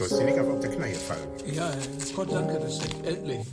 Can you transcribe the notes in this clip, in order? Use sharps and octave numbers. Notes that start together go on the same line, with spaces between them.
C#3 G3 C#4 G#4 C5
D#3 G3 C#4 G4 A#4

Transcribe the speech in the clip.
Du hast dir nicht auf, auf der Knie gefallen. Ja, Gott danke, das sagt. Endlich.